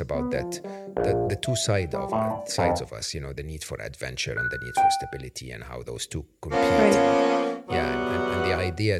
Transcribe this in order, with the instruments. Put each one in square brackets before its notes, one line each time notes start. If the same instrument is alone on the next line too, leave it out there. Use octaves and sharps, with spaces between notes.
[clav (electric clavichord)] B3
F3
G3
A#1
E5
G5
G3
A2
D5
F2
[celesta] F#6
[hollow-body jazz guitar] G5
[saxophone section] F3 A#3 B3 C#4
E2 F#3 G3 B3 F#5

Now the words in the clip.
about that the, the two side of uh, sides of us, you know, the need for adventure and the need for stability and how those two compete. Right. And yeah, and, and, and the idea